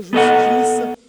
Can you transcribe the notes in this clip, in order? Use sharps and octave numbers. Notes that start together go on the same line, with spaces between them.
B3 A4 D#5 F#5